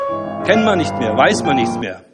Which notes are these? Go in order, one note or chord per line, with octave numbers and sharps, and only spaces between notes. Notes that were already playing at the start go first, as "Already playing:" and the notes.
Already playing: C#5
G#2 E3
G#1
G#2 E3
G1 F5
G2 G3
G1
G2 G3
A#1
A#2 G3 A#3
A#1 G5
A#2 G3 A#3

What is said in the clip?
kennt man nicht mehr, weiß man nichts mehr.